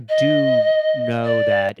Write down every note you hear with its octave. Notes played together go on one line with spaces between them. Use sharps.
D#5
D5